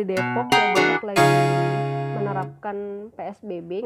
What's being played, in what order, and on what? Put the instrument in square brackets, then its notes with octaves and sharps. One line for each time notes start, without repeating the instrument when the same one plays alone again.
[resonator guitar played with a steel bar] B2
G#4 F#5 G5 A#5
E3 D4 F#4 G#4 A#4
[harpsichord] C#3 C#4 D#4 F4